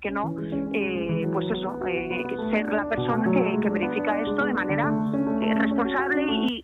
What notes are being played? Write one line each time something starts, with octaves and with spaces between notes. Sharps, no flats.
C#4
E3
G#3
C#4
C#4
G#3
G#3
E3
F#3
F#3
B3
B3
F#4
F#4
B3
B3
A3
D4
D4
D4
B2
A3
F#3
A3
G#3
D4
B3
D4
D4
G#3
B3
D4
D3
A3
D3
C#4
A3
A3
C#4
C#4
F#4
F#4
C#4
A3